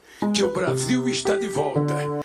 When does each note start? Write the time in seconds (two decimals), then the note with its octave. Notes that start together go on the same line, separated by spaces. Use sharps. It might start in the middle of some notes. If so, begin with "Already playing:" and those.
0.22 G#3
0.42 B4
0.67 C3
1.25 G4
1.76 D3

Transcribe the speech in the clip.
que o Brasil está de volta,